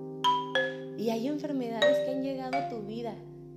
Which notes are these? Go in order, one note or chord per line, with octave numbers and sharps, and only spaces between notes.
B5
C5
D5
F5